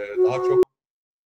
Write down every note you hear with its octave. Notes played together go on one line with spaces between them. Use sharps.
F#4